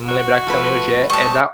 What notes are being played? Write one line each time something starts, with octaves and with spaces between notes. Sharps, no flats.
F#4
F3 A3 B4
G3 G#3 A5 C#6
C4